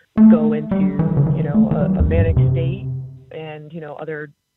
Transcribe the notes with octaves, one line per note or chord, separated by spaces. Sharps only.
A3
G3
E3
D3
E3
A3
E3
G3
E2
G2
C3